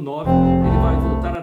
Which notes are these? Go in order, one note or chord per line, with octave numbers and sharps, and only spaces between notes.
F1 C4
C2 A3